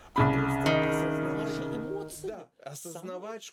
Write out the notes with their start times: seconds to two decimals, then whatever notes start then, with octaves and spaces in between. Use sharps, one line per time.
0.16 C2 C#3 B5
0.66 D#3